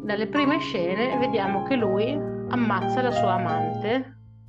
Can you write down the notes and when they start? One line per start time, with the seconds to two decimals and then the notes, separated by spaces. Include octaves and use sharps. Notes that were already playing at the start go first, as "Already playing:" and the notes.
Already playing: C#3
0.10 G3
0.36 C#6
0.43 C#3 C6
0.78 F3 G#3
1.11 C#3 G#5
1.44 F3 G#3 G5
1.79 A#2 D#5
2.14 G3
2.47 A#2
2.81 G3 G5
3.10 D#5
3.15 A#2 F5
3.49 G#3 G5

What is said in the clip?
dalle prime scene vediamo che lui ammazza la sua amante,